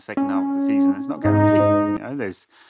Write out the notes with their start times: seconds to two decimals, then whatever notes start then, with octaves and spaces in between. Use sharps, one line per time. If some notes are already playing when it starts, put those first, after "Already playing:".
0.17 C#4
1.25 G#2 D#4
1.60 G#2